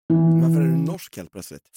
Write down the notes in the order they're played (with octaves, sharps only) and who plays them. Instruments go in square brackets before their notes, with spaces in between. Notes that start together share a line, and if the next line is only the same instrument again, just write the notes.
[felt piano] E3